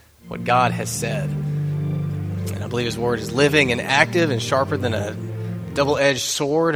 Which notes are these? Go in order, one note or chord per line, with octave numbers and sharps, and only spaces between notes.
A#2 F3 C6
A#5
D#2 D3 G3 C6
C6
G2 D3 F3 D6
D6
G2 D3 F3
D#2 D#3 G3 C6
A#5
F2 D#3 G3 G5
C5
A#2 G3 A4
G4
G2 D#3 G3 A#4
C5
A2 F3 A#4
A4
F2 C3 D#3 A#4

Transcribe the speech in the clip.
what God has said. And I believe His Word is living and active and sharper than a double edged sword.